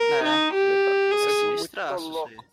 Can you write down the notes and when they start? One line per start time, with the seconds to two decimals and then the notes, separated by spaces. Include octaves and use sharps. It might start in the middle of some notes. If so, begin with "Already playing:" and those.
Already playing: A#4
0.25 D#4
0.54 G4
1.12 G#4